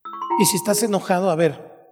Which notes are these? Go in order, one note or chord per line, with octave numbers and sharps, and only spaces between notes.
E6
C#6
C6
F4 G5 A#5
G#4